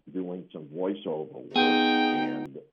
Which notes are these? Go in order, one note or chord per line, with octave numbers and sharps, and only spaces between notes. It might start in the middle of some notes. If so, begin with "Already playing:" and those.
B3 D#4 G#4 G5